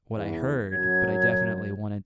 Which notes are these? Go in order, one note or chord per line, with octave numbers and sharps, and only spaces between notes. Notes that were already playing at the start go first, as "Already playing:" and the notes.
E2
F#2 F#3 G#6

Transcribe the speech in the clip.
what I heard, but I definitely wanted